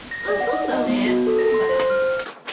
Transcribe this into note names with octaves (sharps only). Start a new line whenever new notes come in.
A#6
D5
F#5
D#4
D#5
B3
F#4
A4
A#6
C6
C5
F6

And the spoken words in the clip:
あそうだね、そうだよ。